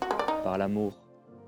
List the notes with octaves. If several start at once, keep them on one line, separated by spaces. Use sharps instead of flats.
F#4
G#3
D5
D#4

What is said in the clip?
par l'amour,